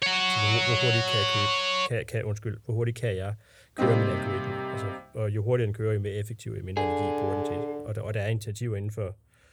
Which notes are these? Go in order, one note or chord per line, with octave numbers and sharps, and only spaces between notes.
C#5 F#5
C3 G3 A#3 C4 D#4
D3 G#4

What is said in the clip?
Altså, hvor, hvor hurtigt kan jeg købe kan, kan, undskyld, hvor hurtigt kan jeg køre min algoritme? Altså, og jo hurtigere den kører, jo mere effektiv, jo mindre energi bruger den til. Og der, og der er initiativer inden for,